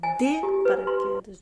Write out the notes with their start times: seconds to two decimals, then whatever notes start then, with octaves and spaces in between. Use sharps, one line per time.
0.03 G#5
0.43 G4
0.65 B4
0.87 C6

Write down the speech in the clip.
de paraquedas.